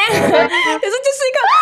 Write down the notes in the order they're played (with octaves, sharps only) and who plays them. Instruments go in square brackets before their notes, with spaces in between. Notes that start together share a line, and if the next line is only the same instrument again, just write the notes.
[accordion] G2 C#3 E3
F2 D4 A#4 F5 A5 B5
F4
D#4 A4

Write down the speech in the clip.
可是就是一个，